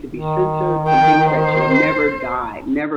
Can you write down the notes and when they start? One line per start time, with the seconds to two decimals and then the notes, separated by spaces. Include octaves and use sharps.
0.14 D#3
0.88 G5
1.31 C5